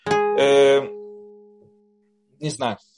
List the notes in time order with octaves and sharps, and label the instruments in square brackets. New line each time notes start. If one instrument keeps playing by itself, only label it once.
[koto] G#3 G#4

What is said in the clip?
Э, не знаю.